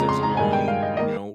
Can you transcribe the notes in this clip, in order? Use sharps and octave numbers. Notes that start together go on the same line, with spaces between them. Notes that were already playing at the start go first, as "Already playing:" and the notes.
Already playing: F2 C#3 G#3 A#5
C6
A#5
G2 D#3 G#3 G#5
G5
F5
D#5
D#3 A#3 D#5